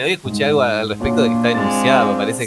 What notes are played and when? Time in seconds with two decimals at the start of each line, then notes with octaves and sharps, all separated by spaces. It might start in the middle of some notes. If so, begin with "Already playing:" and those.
0.25 G#2
1.00 A#2 D4 F4 F#4 C#5
1.54 G#3 C4 A6